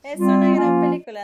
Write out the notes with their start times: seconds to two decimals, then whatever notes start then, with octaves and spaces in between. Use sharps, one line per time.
0.15 G3 C4 F4
0.54 F3 A#3 C#4 F4